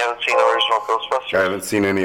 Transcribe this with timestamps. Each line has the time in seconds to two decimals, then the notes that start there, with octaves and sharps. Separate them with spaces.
0.31 C5 F#5 G#5 C6 C#6